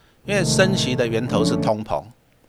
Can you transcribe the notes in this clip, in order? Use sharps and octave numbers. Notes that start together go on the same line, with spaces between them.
A1 C3 D#3 F3 G#3 A3
F#1 F2 D3 F3 A3 C#4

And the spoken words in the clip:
因为升息的源头是通膨，